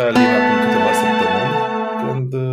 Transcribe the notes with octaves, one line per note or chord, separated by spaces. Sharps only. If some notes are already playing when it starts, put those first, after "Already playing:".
A3 B3 F#5 A5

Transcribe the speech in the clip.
Alin acum câteva săptămâni, când